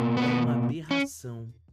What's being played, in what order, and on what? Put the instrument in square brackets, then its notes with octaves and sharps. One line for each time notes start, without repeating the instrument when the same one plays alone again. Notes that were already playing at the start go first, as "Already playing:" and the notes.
Already playing: [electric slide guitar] B2 A#3
B3
C#4